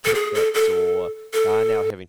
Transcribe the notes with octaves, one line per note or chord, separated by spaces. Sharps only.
A4
G#4
A4
A4
A4